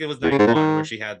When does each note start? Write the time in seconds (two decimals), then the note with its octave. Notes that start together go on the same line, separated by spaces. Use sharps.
0.23 E2
0.31 C#3
0.39 G#2
0.47 A#2
0.54 D#3